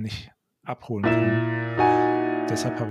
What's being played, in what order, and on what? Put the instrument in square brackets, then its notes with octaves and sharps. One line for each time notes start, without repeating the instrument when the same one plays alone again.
[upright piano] A#2 E4 E7
[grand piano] D#4 F#4 G#5